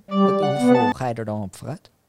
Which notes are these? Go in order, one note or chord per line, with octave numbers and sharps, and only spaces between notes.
G3 D5
F#5
B3
A5